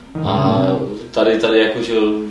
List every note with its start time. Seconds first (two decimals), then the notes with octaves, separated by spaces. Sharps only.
0.15 D#3
0.25 G#2
0.35 C#3
0.45 A2
0.55 C3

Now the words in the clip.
A tady, tady jako, že